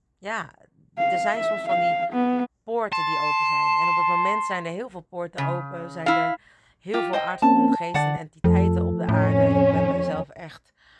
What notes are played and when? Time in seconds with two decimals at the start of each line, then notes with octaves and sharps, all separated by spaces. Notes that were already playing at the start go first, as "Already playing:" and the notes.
0.99 F5
1.38 E5
1.69 F5
2.13 B3
2.92 A5 C6
5.38 C#3
6.06 E4 F5
6.94 F4 G4
7.13 C5 D#5 G5
7.42 A#3 C4 C#4 A5
7.94 D3 D5 F#5 A5
8.44 F2 F3 A3 A4
9.09 F2 A2 C#4